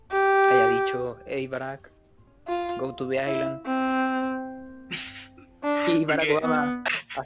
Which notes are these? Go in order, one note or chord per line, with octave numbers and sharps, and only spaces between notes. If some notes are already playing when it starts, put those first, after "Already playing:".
G4
F4
E4
C4
D4
B3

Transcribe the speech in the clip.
haya dicho, hey Barack, go to the island. Y Barack Porque- Obama.